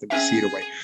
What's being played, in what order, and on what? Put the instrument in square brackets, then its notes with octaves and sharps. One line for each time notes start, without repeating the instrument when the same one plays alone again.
[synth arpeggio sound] C4 C#4 E5 [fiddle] G#4